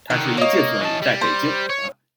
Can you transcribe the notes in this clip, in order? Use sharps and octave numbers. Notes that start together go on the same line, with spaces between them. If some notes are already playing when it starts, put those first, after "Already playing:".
D3 D#3 F#5
A#3 C#5 D#5
E3 A5
G3
C5
C#5